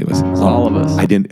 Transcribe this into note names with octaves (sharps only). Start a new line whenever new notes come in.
F#2
F#2
G2
D#3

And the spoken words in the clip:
It was, was all of us. I didn't.